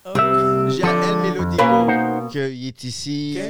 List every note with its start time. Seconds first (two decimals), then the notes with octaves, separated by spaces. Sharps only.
0.15 C2 C3 E5
0.83 D3 F3 A4 D5
1.39 F2
1.58 B2 A#3 C#4 B4 B5
1.88 D#4 C5 F#5